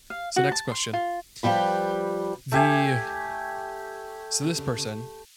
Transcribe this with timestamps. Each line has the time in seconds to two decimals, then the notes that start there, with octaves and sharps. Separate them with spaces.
0.10 F5
0.36 F#4
0.52 A5
0.71 C6
0.93 F4
1.43 F3 G3 G4 B4
2.52 A3 G4 G#5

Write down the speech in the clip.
So next question. The so this person